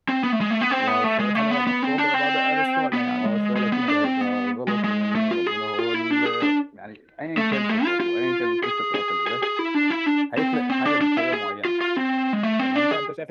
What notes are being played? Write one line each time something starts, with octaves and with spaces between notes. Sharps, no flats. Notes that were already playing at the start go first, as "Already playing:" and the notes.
C4
B3
A3
G#3
A3
B3
C4
B3
A3
G#3
A3
B3
B3
C4
D4
C4
B3
G#3
G#3
B3
D4
C4
B3
G#3
G#3
A3
F4
G#4
F4
E4
D4
G#4
D4
A3
G#3
A3
F4
F4
G#4
G#4
G#4
G#4
E4
D4
E4
D4
C4
B3
C4
D4
D4
E4
G#4
F4
F4
C4
G#3
A3
C4
D4
G#4